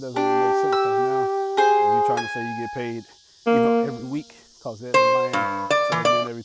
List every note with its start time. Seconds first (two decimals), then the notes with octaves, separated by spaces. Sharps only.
0.16 D4 G4
0.73 E6
1.57 G#4 C5
2.17 G#5
3.47 A#3
4.94 C5
5.33 G2
5.70 D5
5.92 E3
6.05 D5